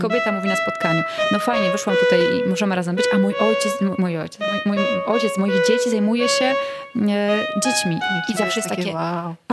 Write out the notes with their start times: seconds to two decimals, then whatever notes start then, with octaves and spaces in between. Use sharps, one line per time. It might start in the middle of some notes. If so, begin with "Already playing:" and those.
0.10 E5
0.46 E5
0.82 E5
1.18 D#5
1.54 C#5
1.90 B4
2.97 B4
3.33 C#5
4.41 D#5
4.77 C#5
5.13 C#5
5.49 B4
6.21 C#5
7.29 D#5
7.65 G#5
8.01 F#5
8.37 E5